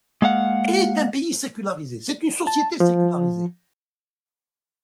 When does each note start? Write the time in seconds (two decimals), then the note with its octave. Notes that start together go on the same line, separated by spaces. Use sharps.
0.22 G#3 A#3 F5 F#5
2.47 A5
2.80 F3